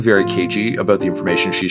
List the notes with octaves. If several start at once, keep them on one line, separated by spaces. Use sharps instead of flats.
A2 F3 F4
D4 G4
F4 A4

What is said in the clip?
very cagey about the information she's